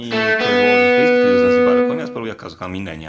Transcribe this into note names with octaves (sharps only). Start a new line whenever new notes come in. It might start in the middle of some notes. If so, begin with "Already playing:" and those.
A3
B3